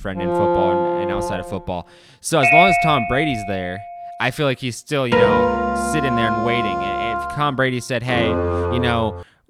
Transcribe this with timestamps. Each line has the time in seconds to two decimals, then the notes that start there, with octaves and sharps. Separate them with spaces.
0.13 F3
2.43 F5 C#7 D#7 E7
5.12 C#2 G3 A#3 F4 A#4 B4
8.08 F2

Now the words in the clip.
friend in football and, and outside of football. So as long as Tom Brady's there, I feel like he's still, you know, sitting there and waiting. If Tom Brady said, "Hey, you know,